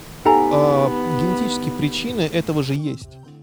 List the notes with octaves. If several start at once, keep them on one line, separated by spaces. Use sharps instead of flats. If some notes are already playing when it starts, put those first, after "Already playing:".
B3 D#4 G4 A4 F#5 G#5 A#5